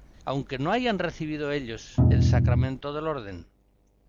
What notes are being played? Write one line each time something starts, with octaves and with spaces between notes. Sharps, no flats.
D1 E2 G2 B2